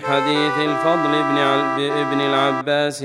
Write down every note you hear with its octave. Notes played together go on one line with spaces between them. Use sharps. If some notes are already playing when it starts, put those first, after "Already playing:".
A4 C5
G4 B4
E4 G4
E4 G4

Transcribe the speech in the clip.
حديث الفضل بن ابن العباس